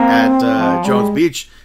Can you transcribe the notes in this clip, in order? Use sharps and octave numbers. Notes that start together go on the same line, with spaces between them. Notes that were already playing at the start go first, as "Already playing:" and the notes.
Already playing: A#3 C4
F3
G3 G#3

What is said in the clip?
at uh, Jones Beach,